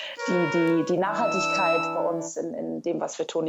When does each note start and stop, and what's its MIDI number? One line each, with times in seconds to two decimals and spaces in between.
0.20 0.75 70
0.20 0.91 71
0.20 0.91 73
1.03 2.26 52
1.03 2.26 62
1.03 2.26 64
1.03 2.10 88